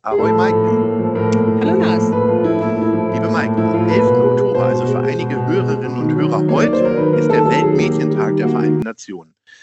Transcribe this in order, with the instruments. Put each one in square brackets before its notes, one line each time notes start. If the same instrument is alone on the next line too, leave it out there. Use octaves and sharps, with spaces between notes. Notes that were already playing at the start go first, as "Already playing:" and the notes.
[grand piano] G#4
A2 A4
F3
A2
A#3
A2
F3
A2 A#4
A#3
A2
F3
A2
A#3
A2 B4
F3 F4
A2 E4
A#3 E4
A2 E4
F3
A2
A#3
A2
F3 E4
A2 F4
A#3 B4
B2
G#3
G#3
B2 C5
B2
G#3
G#3
B2
B2
G#3
G#3
B2
D#3
F#3
D#3
A#3 C#5
D#3 D5
C5
F#3 A#4
D#3 B4
A#3 A#4
D#3 A4
F#3 A4
D#3 G#4
G#4
A#3 G4
D#3
G3
D#3
A#3 F#4
D#3